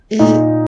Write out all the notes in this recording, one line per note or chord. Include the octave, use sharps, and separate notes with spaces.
A#2 D#4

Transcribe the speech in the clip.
Et